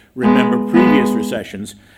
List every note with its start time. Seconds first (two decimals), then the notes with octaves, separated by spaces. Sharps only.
0.23 G#3 B3
0.74 G#3 B3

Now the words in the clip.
remember previous recessions,